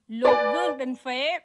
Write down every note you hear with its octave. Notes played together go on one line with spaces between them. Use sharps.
B4 D5 G#5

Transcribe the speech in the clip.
លោកវឿងដិនហ្វេ